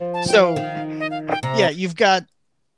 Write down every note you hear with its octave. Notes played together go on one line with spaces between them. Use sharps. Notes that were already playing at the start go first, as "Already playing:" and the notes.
Already playing: F3
A5
G5
F5
D#3
D#5
F5
G5
C3 A#5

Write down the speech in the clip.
So, yeah, you've got